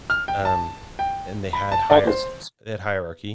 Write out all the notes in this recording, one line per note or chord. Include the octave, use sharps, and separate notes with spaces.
F6
G5
A5
G5
B5
A5
D5
C5